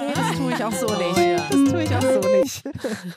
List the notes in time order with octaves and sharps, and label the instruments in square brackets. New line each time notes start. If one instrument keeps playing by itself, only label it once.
[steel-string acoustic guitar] E3
C5
D5
F4
G#5
C#4
G#2
G2
C4
C5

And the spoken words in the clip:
nee, das tue ich auch so Oh, nicht. ja. Das tue ich auch so nicht.